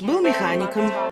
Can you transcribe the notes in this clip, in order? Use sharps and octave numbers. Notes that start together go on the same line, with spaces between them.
A3 C4
A3 C4